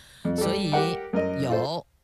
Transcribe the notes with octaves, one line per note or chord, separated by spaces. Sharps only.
F2
G3 A4
G4 A#4 F#5 G5
F#2 A#4 D#5
F4 A4 C5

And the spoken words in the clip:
所以有。